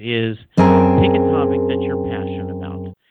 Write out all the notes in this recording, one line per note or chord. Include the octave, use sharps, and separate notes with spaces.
F#2 C4 G#4 A#4 G5 A5